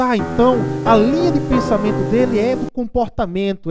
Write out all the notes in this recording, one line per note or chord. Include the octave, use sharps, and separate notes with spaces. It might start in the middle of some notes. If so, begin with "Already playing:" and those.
E2
C3 D#3
E2 C#5
C3 D#3
E2 C5
C3 D#3
G2
D#3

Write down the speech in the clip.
"Ah, então a linha de pensamento dele é do comportamento,